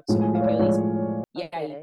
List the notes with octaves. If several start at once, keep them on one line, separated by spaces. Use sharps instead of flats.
A2 F3 G#3
G#5
F5
C#5
D5
A2 F3 G#3 C#5